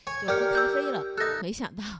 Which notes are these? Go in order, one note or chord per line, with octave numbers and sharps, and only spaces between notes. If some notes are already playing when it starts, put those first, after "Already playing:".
C#5 G#5
G4 A#4 D5 F6 C#7
E6 G6
D#4 A4 F#6 A#6